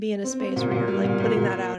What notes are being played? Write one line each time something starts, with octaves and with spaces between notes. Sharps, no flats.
C4
C4
A#2
A#2
G3
A#2
A#2
A#2
A#3